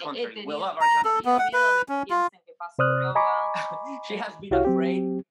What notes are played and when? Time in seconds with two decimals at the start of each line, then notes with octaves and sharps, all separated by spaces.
0.81 A#5
1.05 A4
1.25 B3
1.39 F#5
1.53 B4
1.89 C#4
2.10 F4
2.79 C3 C5 D5 D#6 F6 F#6
3.15 D#5 G#5 A#5 B5 C#6 D6
4.51 C2 E4 F#4 G4 C#5 F5
4.65 F#3 C4 G4